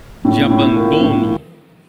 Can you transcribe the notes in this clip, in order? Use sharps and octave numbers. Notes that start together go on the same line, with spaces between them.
A2
A2
A#2
A2